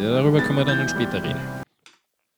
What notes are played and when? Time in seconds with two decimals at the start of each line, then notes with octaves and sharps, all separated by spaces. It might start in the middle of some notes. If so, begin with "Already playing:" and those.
Already playing: E3 G3
0.11 G#2
0.39 B3 A6
0.67 E3 G6
0.96 G3
1.24 C3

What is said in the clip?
Darüber können wir dann später reden.